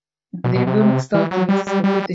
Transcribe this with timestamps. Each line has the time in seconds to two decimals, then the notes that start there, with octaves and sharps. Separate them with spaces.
0.44 B2
0.55 B2
0.67 C3
1.14 E3
1.31 F#3
1.49 G3
1.67 G3
1.84 G3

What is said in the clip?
когда ребенок сталкивается с какой-то